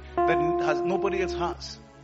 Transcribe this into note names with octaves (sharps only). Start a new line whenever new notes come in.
F4